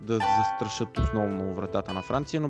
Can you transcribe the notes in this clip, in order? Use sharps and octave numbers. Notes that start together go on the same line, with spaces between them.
C#4 B4 G5 A5
A3
B4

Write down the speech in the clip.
да застрашат основно вратата на Франция, но